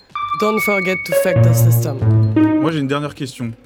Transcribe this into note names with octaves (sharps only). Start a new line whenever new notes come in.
D6
D6
C#7
C#5
A#2
A2
D#4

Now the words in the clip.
Don't forget to fuck the system. Moi, j'ai une dernière question.